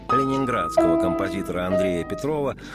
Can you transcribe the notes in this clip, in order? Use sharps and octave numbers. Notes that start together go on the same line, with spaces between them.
D#6
E4
D#5